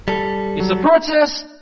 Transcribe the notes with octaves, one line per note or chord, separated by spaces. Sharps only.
G3 A4
F#3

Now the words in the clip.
It's a protest